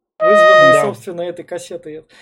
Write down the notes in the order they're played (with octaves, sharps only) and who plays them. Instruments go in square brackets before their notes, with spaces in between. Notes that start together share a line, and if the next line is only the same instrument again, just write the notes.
[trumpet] D#5